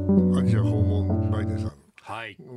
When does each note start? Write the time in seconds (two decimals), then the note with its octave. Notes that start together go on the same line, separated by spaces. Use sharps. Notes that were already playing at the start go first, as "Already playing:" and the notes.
Already playing: F#2 D4
0.09 G3
0.17 F#3 B3
0.48 A2
0.63 D4
0.79 F#2
1.10 A2